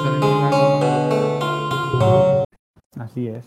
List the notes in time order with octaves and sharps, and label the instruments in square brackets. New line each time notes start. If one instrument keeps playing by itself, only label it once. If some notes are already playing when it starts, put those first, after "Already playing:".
Already playing: [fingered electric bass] D3 [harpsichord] F3 F4
[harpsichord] G#3
C#4
B2
A3
F4
[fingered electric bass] C#3 [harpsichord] F4
[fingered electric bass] B2
[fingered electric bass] A2 [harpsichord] F#3
[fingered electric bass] B2
C#3